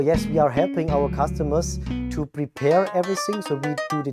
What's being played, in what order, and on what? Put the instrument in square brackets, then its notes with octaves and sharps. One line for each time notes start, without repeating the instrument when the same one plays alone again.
[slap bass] D#1 G#3 A#3
C#4
C#2 F3 F#3
B1 B3
[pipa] A3
D#4
G#3
A3
D5
D#4
D#4
B3
D#5
G4